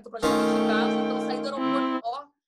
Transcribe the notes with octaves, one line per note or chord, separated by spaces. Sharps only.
D#3 A3 C#4 F4 G5
C4 E4